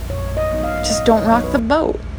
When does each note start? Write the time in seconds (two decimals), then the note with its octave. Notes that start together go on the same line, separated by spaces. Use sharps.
0.10 A#2 C#5
0.37 D#5
0.50 F#3 B3 D#4
0.63 F5
0.90 A#2 D#5
1.17 C#5
1.30 F#3 B3 D#4 C#5
1.44 B4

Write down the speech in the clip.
just don't rock the boat,